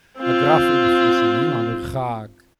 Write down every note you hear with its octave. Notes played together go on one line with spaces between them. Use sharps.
C4 F4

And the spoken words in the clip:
הגרפים מפורסמים, המרחק,